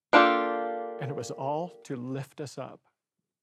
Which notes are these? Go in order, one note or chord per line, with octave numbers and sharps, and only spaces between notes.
A#3 D4 F4 G4 A4